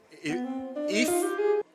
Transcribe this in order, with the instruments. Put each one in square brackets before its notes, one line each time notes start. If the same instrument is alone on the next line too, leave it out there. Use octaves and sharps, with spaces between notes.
[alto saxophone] B3
C4
D4
D#4
F4
G4
G#4